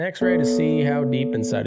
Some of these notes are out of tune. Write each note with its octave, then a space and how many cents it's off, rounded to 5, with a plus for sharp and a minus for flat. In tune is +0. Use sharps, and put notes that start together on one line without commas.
B3 -15 A4 +0 C#5 +30